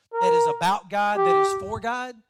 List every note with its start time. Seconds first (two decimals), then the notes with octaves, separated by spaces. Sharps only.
0.14 A#4
1.16 G4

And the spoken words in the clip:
that is about God, that is for God,